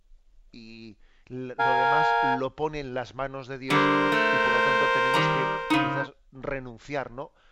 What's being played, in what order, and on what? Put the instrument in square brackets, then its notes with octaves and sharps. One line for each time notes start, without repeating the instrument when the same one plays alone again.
[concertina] A#4 F5 G#5
[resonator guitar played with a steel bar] D3 G3 [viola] A#4 C5
[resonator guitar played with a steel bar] A3
D#3 G3 A#5
C#3 D#4